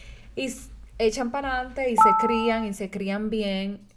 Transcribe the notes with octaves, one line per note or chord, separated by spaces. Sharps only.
A5 E6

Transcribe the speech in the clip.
y echan para adelante y se crían y se crían bien